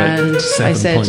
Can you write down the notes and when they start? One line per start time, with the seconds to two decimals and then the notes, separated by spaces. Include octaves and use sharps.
0.17 A#4
0.33 B4
0.51 C#5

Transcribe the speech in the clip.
And Seven I said, points.